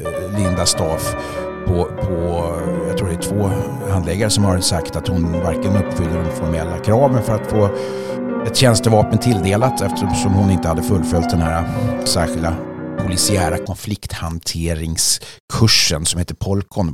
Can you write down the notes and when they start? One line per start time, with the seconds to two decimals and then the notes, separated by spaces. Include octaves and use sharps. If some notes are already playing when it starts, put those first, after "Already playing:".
0.05 D5
0.14 F#3 C#5
0.34 D2 D#5
0.45 D5
0.55 D2
0.75 D3 D#5
0.95 D2 C#5
1.06 D5
1.16 D2
1.36 F#3 C#5
1.57 F#3
1.77 F#3
1.97 D2 C5
2.18 F#3
2.38 D3
2.59 F3 B4
2.66 C5
2.74 B4
2.79 F3
2.89 B4
2.99 F3
3.19 C#4 B4
3.40 C#3
3.51 B4
3.60 G#3
3.80 C#3 B4
4.01 G#3
4.22 C#4
4.42 C#4 B4
4.62 C#4
4.73 B4
4.83 C#4
5.03 B2 B4
5.23 G#3
5.33 C5
5.41 B4
5.44 B2
5.49 C5
5.64 C2 C#5
5.75 D5
5.84 B2 C#5
6.05 C2
6.15 C#5
6.25 B2 C5
6.45 C2
6.66 C2
6.87 B2 C#5
7.02 C5
7.07 G#3
7.17 C5
7.27 C2 C#5
7.32 C5
7.48 A#3 B4
7.55 C5
7.63 B4
7.68 G3
7.88 G3
8.09 B2 C5
8.29 A#3
8.39 D5
8.50 B2
8.70 B2 E5
8.91 B2
9.00 F5
9.11 B2
9.21 F5
9.31 G3 F#5
9.51 B2
9.61 G#5
9.72 B2
9.92 E2 A5
10.07 G#5
10.12 B3
10.22 G5
10.33 E2
10.38 G5
10.53 F#3
10.74 B2
10.94 E2
11.14 B3 F#5
11.22 F5
11.30 F#5
11.35 F#3
11.46 D5
11.55 E2
11.76 B3 C5
11.87 D5
11.91 C#5
11.96 F#3
12.06 C5
12.16 B2
12.22 C#5
12.37 D#3
12.57 F#2
12.78 D#3
12.98 D#3 D5
13.19 D#3
13.29 C5
13.38 G3